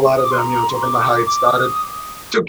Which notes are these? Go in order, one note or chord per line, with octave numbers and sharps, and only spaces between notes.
D#6
D6
C6
A#5
C6
D6
D6
D#6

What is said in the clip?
lot of them, you know, talking about how it started. Took